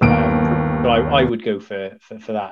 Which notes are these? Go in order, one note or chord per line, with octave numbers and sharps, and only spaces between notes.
G1 D#2 D7